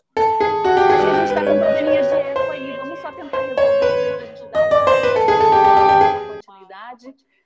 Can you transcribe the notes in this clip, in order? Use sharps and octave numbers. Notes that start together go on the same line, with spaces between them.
A4
G#4
F#4
G4
G#4
G4
G4
B4
C#5
D#5
C#5
C#5
C5
C5
C#5
B4
D#5
D5
C5
B4
A4
G#4
A4
G4
G4
G4
G4
G#4